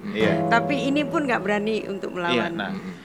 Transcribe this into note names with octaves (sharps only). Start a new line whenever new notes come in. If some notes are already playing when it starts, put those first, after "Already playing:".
G2 E3 F#3 G#3 E4 F4